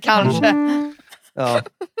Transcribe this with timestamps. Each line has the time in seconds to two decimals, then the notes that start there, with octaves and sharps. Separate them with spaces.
0.16 G3
0.24 C3
0.32 E3
0.41 D4